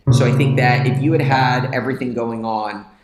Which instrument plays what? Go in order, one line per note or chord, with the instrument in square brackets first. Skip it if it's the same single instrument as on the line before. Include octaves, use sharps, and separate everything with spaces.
[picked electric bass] A#2 C#3